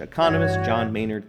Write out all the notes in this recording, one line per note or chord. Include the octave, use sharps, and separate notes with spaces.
A1 G2 F#4 C#5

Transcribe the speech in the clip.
economist John Maynard